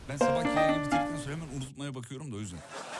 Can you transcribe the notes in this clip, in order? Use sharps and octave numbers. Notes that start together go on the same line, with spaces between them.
A#3 C5
D4
D#5 G5
D4
D4 F5 G#5